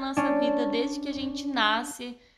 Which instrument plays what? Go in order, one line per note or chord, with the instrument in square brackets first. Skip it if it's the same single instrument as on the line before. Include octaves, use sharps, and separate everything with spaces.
[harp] C#4 D4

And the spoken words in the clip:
nossa vida, desde que a gente nasce,